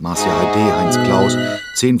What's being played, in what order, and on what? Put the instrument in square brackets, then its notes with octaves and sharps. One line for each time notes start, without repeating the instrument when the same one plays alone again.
[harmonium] G#2 D#5 E5 [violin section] D#4 F#4 [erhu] G#4
[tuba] B2 [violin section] F#6 B6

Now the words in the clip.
Marcia Heide, Heinz Klaus, zehn